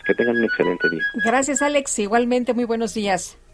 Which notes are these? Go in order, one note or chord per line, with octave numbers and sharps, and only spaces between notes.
G#6
G#6
G#6
F#6
B5
F#6
G#6
G#6
G#6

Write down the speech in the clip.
Que tengan un excelente día. Gracias, Alex. Igualmente, muy buenos días.